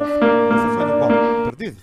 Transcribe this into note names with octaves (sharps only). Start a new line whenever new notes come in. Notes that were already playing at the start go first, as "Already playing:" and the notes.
Already playing: D4
A#3
A#3
D4
A#3